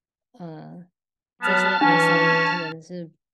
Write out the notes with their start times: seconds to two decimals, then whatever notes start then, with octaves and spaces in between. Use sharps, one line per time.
1.42 F#3 B3 A5 F6
1.81 E3 C#4 D4